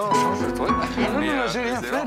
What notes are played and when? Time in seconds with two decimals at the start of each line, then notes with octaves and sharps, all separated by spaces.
0.11 G#2 G#3 B3 B5
0.40 F2 F3 B3
0.69 F2 F3 B3 C#6
0.97 C#2 B2 G#3 B3